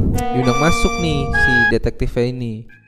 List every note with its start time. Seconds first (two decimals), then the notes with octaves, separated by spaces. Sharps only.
0.14 A#3 B3
0.44 D6
1.34 G#4 G#5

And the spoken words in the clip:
diundang masuk nih si detektifnya ini.